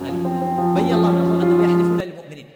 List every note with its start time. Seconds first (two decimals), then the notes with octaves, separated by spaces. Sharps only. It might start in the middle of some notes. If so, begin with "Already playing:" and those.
Already playing: F#2
0.09 F3
0.25 C4
0.42 C4
0.58 F3
0.75 F#2
0.91 F3
1.09 C#4
1.26 F4
1.42 F4
1.59 F3
1.75 G#3